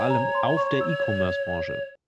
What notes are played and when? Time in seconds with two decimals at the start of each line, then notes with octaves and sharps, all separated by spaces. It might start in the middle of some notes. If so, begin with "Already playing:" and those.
Already playing: C5 C#5 G#5
0.10 A#5
0.35 C6
0.57 C#6
0.81 E6